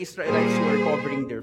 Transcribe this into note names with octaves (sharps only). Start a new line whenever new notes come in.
A#2 G3 A#3 G#4 C5